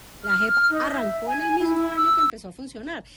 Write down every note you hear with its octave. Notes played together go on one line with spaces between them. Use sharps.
F6
D#4
E5
G#5
E4
E6